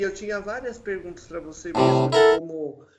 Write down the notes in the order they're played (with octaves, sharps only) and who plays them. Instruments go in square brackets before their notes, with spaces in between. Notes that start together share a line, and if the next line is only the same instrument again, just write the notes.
[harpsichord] A2 C3 G3
[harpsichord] E4 A#4 F#5 [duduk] A4